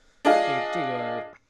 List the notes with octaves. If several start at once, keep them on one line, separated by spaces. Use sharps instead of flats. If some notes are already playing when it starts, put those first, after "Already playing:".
D4 F4 G#4 D#5 F5